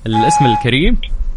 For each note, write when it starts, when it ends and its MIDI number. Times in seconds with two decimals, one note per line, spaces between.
0.14 0.58 80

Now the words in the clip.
الاسم الكريم؟